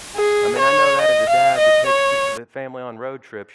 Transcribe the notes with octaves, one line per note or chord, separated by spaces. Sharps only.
G#4
C#5
D#5
F5
D#5
C#5